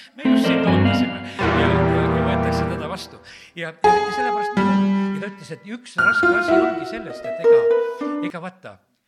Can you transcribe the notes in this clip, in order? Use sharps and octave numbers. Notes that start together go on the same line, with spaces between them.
A3 C4
F3 A4 A#4 C5 D5 D#5
G2 C4 F#4 G#5
B3 D5 F5
E2 A#2 G3
G#4
G3
F6
F4
E4 F#4
D#5
E5
A#4
B4
D4